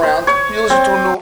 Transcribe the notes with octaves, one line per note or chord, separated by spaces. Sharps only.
C5
C#5
C4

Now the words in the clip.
around. You listen to a, new,